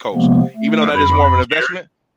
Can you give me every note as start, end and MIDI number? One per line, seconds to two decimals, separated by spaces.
0.14 0.42 48
0.14 0.42 53
0.14 0.42 56
0.14 0.42 58
0.14 0.42 59
0.57 0.86 57
0.94 1.39 41
0.94 1.39 83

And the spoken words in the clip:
Coast, even though are that is more of an investment?